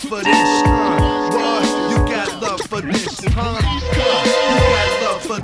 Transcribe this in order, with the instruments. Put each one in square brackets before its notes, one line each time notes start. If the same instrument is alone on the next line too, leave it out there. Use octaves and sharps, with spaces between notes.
[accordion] G#3 B3 C#5 [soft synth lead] D4 [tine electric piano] A5 A#5
[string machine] B4 C5 D#5 F5 A5 C6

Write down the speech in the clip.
for this? Uh. What? You got love for this? Huh? What? Who got love for